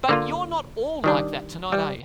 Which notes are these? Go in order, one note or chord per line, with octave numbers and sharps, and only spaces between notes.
D3 A#3 F4
D#3 G3 D4
G3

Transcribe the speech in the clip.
But you're not all like that tonight, are you?